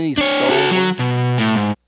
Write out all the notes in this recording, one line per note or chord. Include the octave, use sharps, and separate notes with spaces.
D4 C#5
F#4 A4
F#3
B2
A2
G#2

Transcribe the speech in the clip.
any soul work?